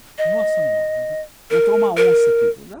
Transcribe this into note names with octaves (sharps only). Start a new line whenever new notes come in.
D#5
A#4
A#4